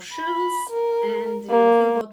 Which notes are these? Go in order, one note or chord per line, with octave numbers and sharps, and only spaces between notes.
B5
A#4
A#3